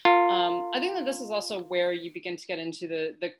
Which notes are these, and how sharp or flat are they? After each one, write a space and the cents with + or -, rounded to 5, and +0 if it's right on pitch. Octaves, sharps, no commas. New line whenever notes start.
F4 +0 A#4 -40